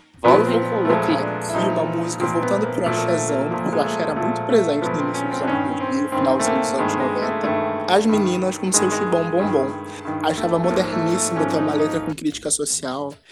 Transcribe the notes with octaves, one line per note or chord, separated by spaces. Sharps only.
A#2 F3 B3
C4
A3
A#2 F3 G#3
D4
E4
A#2 F3 D#4
A#2 F3 C4
B3
A#3
A#2 F3 A3
A#3
A3
A#3
A#2 F3 A#3
G#3
A3
A#2 F3 A3
A3
A#2 F3 B3
C4
C#4
C4
D4
G2 D#3 C#4
C4
G2 D#3 C4
A3
A#3
G2 D#3 G#3
G#3
A3
G2 D#3 A3
G2 D#3
G2 D#3 G#3
G#3
G2 D#3
G2 D#3
A3
A3
G#2 F3 A#3
A3
A3
G#2 F3 C#4
D#4
D#4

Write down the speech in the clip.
eu Volta vou aí. colocar aqui uma música voltando pro axézão, porque o axé era muito presente no início dos anos 2000, finalzinho dos anos 90. As meninas com seu chibom bombom. Achava moderníssimo ter uma letra com crítica social,